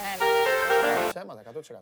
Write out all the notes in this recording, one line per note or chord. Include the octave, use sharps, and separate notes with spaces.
G4 A#4
A4 C5
C5
G4 A#4
A#3 D4
F3 A3